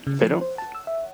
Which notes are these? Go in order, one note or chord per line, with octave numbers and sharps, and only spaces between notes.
C#3
F3
C5
A5
E6
E5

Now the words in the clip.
pero